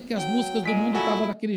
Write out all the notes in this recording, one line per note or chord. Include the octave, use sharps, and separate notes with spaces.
F#3 G5
A#2 G#3 B6 D7
E4 F#4 A4 G#5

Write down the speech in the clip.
que as músicas do mundo estavam daquele